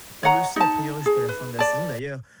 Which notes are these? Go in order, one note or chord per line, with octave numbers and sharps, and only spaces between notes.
C#5 D#5 F#5 A#5
D#4 A5
G#4
B4
D5 A5